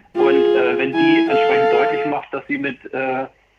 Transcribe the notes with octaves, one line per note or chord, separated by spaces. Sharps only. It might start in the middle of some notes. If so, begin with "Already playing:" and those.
F4 G#4
E4 G#5
A4 F5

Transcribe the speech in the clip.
Und äh, wenn die entsprechend deutlich macht, dass sie mit äh,